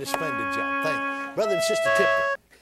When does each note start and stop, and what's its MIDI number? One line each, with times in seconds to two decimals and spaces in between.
0.07 1.35 61
1.43 2.29 76
1.85 2.33 73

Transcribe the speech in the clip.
a splendid job. Thank you. Brother and Sister Tipton.